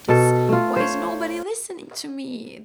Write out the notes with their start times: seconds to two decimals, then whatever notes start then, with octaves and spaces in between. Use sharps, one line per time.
0.09 B2 A4
0.49 A3 F4
0.76 C5 C#5